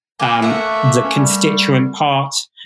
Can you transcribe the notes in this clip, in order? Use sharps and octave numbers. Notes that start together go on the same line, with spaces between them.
A#3 B4 G#5
A3 A#3 E5 F#5
C#4
G3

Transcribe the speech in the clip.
um, the constituent parts,